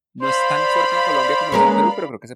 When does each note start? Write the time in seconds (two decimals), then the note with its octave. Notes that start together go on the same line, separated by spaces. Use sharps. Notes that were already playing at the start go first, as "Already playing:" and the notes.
0.22 C5 D5 F5 B5
1.52 G#3 A#3 C#4 B4 A#5